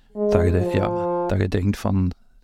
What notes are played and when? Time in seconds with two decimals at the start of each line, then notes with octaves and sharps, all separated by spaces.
0.15 G#3
0.58 F3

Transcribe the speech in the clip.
Dat je, ja, dat je denkt van